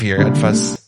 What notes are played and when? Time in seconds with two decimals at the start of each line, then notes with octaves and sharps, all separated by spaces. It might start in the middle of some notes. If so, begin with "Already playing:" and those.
0.17 C2 A#2 D3 G3 D4
0.25 C3
0.34 D3
0.43 F3
0.52 A3